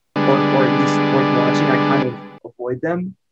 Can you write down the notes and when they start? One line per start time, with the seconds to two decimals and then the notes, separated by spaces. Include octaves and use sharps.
0.16 D3 G3 G#3 B3 D4